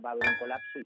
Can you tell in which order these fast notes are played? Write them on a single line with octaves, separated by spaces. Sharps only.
A6 D7 G#6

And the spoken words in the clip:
va a haber un colapso y